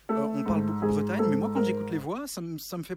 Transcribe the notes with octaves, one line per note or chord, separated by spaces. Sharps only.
A3 A4
G#2
G#2 G#4
G#2 A4
G#2 A#4